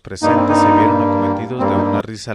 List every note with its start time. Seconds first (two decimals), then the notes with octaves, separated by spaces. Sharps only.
0.23 G2 G3 A#3 D#4
0.35 C4
0.48 D#4
1.59 G2 G3 A#3 C4
1.76 D#4